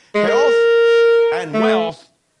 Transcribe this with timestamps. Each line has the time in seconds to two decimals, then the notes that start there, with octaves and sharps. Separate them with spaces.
0.15 G#3
0.28 A#4
1.54 A3